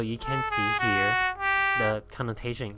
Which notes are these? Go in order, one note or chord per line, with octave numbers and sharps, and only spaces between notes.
A4
G#4
F#4
G4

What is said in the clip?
you can see here the connotation